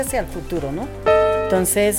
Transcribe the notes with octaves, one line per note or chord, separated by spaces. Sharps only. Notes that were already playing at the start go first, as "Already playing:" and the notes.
A4 D#5